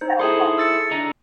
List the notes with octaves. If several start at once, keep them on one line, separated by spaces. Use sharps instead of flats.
D#4 C5
E4 G#4 A4 C6 D#6
E6 A6 C#7
D3 D#5 A#5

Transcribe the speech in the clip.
scale, but